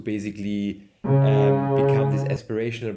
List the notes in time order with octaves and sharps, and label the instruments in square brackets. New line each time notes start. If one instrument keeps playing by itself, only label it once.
[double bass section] C#3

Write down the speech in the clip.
basically um, become this aspirational